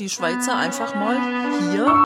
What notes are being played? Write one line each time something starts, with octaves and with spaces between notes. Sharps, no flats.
B3
C#4
B3
D4
C#6 E6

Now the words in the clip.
die Schweizer einfach mal hier